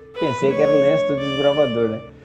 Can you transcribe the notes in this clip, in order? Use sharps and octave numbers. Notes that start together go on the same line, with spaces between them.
B4
C#5
D5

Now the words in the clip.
pensei que era o lenço do desbravador, né?